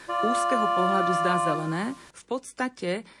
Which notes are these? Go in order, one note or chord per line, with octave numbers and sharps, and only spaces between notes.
F4 D5